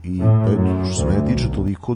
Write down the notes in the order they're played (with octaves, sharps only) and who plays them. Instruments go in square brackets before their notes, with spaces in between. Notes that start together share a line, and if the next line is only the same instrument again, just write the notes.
[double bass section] A2
F#2
D2
B1